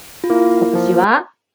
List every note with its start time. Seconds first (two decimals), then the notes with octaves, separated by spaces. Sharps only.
0.24 F4
0.30 A#3 E4
0.75 F3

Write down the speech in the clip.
今年は、